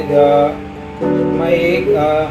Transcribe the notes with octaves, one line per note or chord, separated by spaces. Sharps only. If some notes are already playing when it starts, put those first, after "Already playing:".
Already playing: F2 D3 G3
A#4
A4
A#4
D3 F#3 B3 D4 B4
B4
A#4
C5
B4
G#4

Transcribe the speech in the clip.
आ, मैं एक